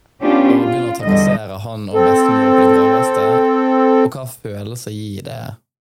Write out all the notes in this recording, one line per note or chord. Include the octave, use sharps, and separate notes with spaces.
B3 C#4 D4 F4 G4
F4
E2 D3 G3 D#5
C4 A4